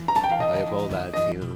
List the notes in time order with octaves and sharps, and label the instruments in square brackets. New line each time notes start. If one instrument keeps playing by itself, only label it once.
[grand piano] A#5
A5
G5
F5
D#5
D#5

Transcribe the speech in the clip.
how you call that? In,